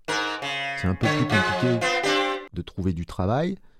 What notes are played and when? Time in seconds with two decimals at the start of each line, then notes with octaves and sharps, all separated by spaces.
0.08 G#2 A#4
0.42 C#3
1.03 D3 C#5
1.30 F3 G#3
1.81 B3 C4 F4
2.03 C4 D4 G4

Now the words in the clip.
C'est un peu plus compliqué de trouver du travail